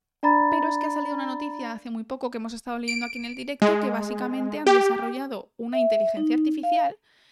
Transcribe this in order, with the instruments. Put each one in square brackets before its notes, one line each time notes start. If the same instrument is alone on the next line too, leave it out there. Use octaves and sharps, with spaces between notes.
[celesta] D4 D5 A#5 B5 A6
[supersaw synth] D7
G#3
G4
[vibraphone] E5
D#4
F5